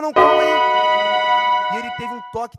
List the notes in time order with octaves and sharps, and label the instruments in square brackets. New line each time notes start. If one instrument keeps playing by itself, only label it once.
[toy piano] F#4 A4 F5 [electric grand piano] D#5 [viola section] F#5 B5